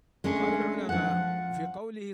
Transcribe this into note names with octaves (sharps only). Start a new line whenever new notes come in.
G#3 A3 C#4 D4
F3 F#5